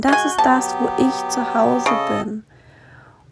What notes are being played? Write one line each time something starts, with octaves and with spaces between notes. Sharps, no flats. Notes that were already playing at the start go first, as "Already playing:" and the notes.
G#3 F#4 G#5 G6
F#3 B3 G4 A5
C#3 A4 D#5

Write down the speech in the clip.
Das ist das, wo ich zu Hause bin.